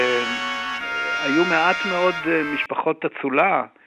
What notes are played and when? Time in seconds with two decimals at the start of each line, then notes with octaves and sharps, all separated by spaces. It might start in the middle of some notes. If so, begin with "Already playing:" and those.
Already playing: A#3 C#4 A4 C#5 F#5
0.79 D#4 A#4 C#5 F5
2.20 A3 D#4 A4 C5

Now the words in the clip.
היו מעט מאוד אה, משפחות אצולה,